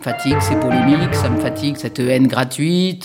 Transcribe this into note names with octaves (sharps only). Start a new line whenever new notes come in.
F5
G2 A4
D#4
F3 G5
F3
D#3 D5
C3
G2 A4
D#4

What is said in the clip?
fatigue ces polémiques, ça me fatigue cette haine gratuite.